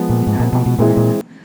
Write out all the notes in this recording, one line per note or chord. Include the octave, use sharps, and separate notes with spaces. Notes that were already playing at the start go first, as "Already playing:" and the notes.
Already playing: F3 G#3 B3
A#2
G#2
A#2
B2
B2
A#2 E3 G#3 C4 E4 G#4
A#2